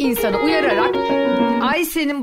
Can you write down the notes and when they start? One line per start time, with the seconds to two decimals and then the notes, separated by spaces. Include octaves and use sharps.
0.04 A#4
0.18 G#4 A#4
0.33 G#4 A#4
0.49 F#4 G#4
0.64 F4
0.71 B4
0.79 F#4
0.94 C#4 A#4
1.10 C#4
1.25 B3
1.39 A#3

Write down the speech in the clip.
insanı uyararak Ayşe'nin